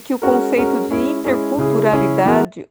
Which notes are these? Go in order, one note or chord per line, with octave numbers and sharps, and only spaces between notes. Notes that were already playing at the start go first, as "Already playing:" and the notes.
G#3 C#4 F#4 A#4
G#3 C#4 F#4 A#4
G#3 C#4 E4 G#4
G#3 C#4 E4 G#4
C#3 G#3 C#4 E4 G#4
C#3 G#3 C#4 E4 G#4
E3 G#3 B3 F#4 A#4